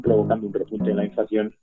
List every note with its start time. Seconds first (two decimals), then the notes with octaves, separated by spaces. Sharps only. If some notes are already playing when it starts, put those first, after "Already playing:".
0.07 G#2 D#3 G#3
0.80 F#3 B3